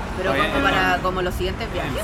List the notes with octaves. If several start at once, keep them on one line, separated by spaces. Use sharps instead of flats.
C#4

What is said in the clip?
Pero como el- para como los siguientes El viajes.